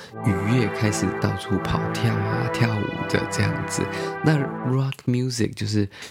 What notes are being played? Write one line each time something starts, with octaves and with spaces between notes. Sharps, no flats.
A2 E3 G4
A2 E3
B4
G2 E3
B4
G4
A2 E3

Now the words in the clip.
愉悦，开始到处跑跳啊，跳舞的这样子。那 Rock Music 就是